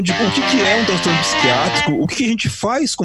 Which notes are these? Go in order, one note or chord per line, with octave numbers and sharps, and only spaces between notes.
G2
F2 G3
G3
G2 G#3
F2
G2 C4
D#4
A#2 D4
D4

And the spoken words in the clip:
de o que, que é um transtorno psiquiátrico, o que, que a gente faz com